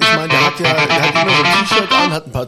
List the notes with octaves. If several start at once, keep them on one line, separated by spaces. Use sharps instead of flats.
A3
C3
D3
C3
D3
E3
D3
E3
C3
D3
F3
G3
A3
C4
D4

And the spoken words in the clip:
Ich meine, der hat ja, der hat immer so ein T-Shirt an, hat ein paar